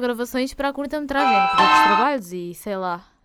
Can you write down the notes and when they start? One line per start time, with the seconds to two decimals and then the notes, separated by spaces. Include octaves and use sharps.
1.19 G#4 B4 G5 E6
1.58 D#4 F#5 A5 C6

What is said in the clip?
gravações para a curta-metragem, eram para outros trabalhos e sei lá.